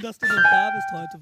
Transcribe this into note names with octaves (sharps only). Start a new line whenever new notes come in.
A6
F6
G6
G#5
G5